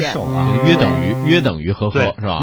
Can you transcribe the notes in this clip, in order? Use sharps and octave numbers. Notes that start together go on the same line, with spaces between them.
C3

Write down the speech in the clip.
接受啊就。约等于约等于呵呵对，是吧？